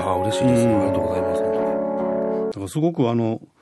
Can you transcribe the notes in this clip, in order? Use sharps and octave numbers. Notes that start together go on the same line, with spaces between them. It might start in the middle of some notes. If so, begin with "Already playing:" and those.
Already playing: F#3 C#4 G#4
F#3 C#4 G#4
D3 F#3 A3 C#4
D3 F#3 A3 C#4
D3 F#3 A3 C#4
D3 F#3 A3 C#4